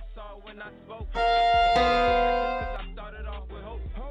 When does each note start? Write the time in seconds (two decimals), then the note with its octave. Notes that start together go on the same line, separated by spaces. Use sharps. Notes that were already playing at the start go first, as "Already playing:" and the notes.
1.15 A#4 F5
1.76 B3 C5